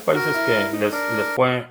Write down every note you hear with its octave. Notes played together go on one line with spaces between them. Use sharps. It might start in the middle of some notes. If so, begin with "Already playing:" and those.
F#4 A#4
E4
E4
D#4
D4 A#4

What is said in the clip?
países que les, les fue